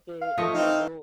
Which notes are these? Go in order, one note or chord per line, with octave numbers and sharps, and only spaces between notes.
F5
F3 A3 C#5 D#5
C4 D#4 F5